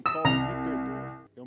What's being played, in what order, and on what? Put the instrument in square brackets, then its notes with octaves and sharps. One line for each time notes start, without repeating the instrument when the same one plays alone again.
[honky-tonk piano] D#6 [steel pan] E6
[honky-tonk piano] C2 [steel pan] A#5